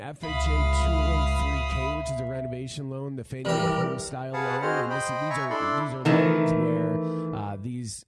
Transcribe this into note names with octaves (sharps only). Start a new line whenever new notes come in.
C#2 E5 F5 B5 D#6
E3 G3 G4 A#4
G#4 B4 F5 F#5 A5
C4 F#4 G#4 C5 D#5 F6
C5 D#5 G5 B5
E5 G#5 A#5 C#6
D4 E4 A4 D5 B5 C6
D#3 E3 A3